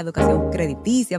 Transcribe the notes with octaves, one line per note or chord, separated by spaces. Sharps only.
D#2 D#3 G#3 C#4